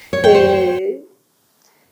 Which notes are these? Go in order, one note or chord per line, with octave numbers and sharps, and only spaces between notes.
C#5
G5
C5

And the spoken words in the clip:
Ee,